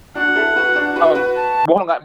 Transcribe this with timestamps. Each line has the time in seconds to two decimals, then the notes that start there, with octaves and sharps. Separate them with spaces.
0.15 D4 F#4 F#5
0.36 E4 A4
0.56 F#4 B4
0.75 D4 F#4
0.96 F#4 B4
1.15 F#4 B4
1.35 A5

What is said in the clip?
tahun. Bohong nggak?